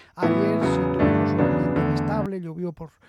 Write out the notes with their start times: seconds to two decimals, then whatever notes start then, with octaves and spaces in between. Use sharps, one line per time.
0.22 A2 E3 B3 E4
0.61 E2 C#3 F#3 B3
0.99 G2 D3 A3 D4
1.38 E2 C#3 F#3 B3 D4
1.76 E2 D3 A3